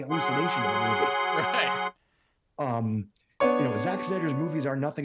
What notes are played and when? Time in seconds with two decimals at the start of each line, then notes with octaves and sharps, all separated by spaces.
0.11 F#3 G#4 F#5 C6
3.40 B3 D4 C#5 C#6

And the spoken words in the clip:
hallucination of a movie right. um you know Zack Snyder's movies are nothing